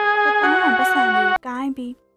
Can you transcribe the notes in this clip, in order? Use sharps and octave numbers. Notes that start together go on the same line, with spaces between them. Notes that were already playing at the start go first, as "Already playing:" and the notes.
Already playing: G#4
F#4